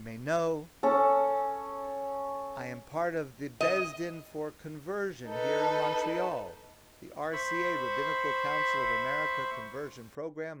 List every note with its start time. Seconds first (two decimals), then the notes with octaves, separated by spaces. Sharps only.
0.83 C#4 A4
3.61 D#5
5.28 D#4 A4 B4
7.32 C5 E5 B5 C#6